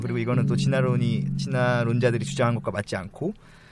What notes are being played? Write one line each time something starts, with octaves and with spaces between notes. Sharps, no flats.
C#3 F#3 G#3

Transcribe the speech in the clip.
그리고 네. 이거는 또 진화론이 진화론자들이 주장한 것과 맞지 않고